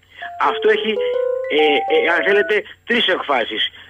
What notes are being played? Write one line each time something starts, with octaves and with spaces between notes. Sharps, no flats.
F5
A4
G#4
B4
C5
B6
G5
C#5
E5
F#6